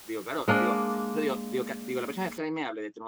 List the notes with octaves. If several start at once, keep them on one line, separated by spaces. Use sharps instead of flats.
G#3 A#3 D4 D5